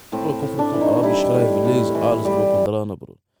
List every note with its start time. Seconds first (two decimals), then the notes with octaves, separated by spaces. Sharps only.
0.12 A2 C4
0.42 A2
0.59 D4
0.73 E3
0.81 D#4
1.03 G3 E4
1.34 A2
1.65 A2
1.95 E3
2.25 G3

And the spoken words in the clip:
Bro, ik kon vroeg gewoon Arabisch schrijven, lezen, alles erop en eraan, bro.